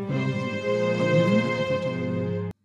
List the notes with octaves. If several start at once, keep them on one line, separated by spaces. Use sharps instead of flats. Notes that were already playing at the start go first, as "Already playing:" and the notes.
Already playing: G#2 G3
C5
A#2 F3 G#3
G#2 F3 G#3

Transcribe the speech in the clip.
Ähm, Also alle Mhm. Lieferantenportale,